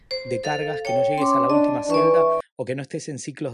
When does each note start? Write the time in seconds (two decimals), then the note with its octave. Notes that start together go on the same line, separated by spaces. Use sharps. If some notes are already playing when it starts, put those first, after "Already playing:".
0.11 C5
0.44 A4 F5
0.85 C#5 G5
1.18 C#4 C6 D6
1.50 D4 D#5
1.90 E3 D5 E5 C#6